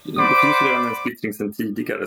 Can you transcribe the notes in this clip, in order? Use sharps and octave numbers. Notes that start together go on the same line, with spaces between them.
C5 D5 F#5 B5 D6